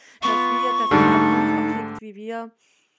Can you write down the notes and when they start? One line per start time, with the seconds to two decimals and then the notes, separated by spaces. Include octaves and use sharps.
0.23 B3 F4 C#6
0.91 G#2 D3 G3 A3 D#4 A4